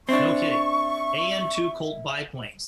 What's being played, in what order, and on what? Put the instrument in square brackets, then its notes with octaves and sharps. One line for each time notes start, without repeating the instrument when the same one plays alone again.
[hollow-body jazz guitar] C4 D4 [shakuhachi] E5 [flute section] C#6